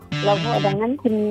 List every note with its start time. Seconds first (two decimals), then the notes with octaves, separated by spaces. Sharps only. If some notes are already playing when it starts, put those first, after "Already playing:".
0.12 D3
0.36 E3
0.43 D3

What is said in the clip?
แล้วก็ดังนั้นคุณ